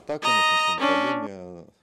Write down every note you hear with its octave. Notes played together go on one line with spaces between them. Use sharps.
D#5 A#5
C#4 D4